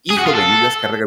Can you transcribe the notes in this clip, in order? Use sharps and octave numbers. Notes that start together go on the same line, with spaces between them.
G#4
F#4
F4
A4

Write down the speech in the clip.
hijo de Emilio Azcárraga